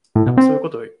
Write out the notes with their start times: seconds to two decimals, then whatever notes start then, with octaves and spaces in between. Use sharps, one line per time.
0.15 A2
0.26 B2
0.37 C4